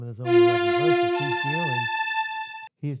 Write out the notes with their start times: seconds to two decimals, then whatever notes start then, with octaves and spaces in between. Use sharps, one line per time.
0.23 F4
1.12 A5